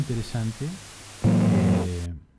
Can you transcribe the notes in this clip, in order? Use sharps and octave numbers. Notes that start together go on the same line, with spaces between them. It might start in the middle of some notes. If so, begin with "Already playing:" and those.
A2 E3 F#3 A#3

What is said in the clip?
interesante eh,